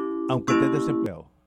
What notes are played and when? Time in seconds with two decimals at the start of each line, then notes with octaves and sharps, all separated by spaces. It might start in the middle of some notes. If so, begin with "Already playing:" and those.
Already playing: C#4 E4 G4 D6
0.48 A#3 C#4 E4 G4 C#6 E6